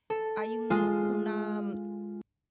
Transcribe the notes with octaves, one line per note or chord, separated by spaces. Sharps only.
A4
G#3 F4